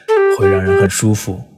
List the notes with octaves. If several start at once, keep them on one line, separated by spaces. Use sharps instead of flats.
A4
G4
G4
G4